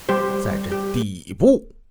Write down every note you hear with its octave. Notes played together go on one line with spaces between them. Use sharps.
G3 G4 C5
G3
G3
G4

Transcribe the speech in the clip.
在这底部